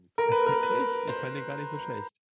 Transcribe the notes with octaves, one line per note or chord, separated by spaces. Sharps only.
A#4
B4
A#4
B4
C5